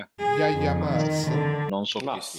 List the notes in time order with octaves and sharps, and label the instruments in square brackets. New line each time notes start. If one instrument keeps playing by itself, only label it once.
[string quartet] G#4
F2
D#3
D3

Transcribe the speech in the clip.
Eh. Yaya Mars? Non so Ma chi sì.